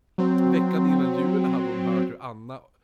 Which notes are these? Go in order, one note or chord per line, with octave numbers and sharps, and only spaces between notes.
F#3 C4